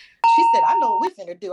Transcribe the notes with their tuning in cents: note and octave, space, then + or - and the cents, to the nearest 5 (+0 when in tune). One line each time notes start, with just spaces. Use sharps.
A#5 -20